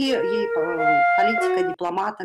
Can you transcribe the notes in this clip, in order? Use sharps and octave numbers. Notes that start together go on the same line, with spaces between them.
A#4
F5
F#4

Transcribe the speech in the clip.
ей политика дипломата,